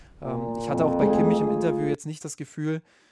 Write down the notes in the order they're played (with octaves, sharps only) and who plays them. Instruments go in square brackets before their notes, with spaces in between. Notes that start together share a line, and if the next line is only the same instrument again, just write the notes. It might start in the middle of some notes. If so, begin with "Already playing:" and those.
[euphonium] A#2
F2
[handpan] G#3 A3 G#4
[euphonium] F4